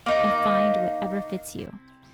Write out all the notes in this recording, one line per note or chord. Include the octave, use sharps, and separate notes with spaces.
A#3 D#4 A#5